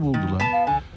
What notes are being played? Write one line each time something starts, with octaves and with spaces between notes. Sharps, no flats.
D#3
B3 A5
F5
D3 G#5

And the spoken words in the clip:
buldular.